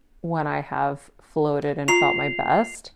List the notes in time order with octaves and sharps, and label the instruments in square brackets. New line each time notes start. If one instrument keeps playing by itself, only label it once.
[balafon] F4 A#5 [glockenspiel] C7 F7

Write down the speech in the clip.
when I have floated and felt my best.